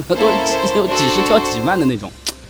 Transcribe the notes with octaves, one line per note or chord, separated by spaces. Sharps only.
A#3 C#4 E4 A4 C5
C5
D4 F#4 A4 C5